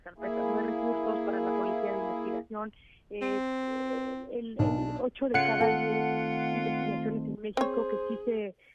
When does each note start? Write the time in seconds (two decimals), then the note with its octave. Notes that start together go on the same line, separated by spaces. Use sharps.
0.18 A#3 E4 G#4
3.22 C4
4.59 B1 D4
5.34 C#3 F4 A4 F#5 F#6 C#7
5.61 D#3 A3 C4 A4
7.57 C4 G#4 C5 C#5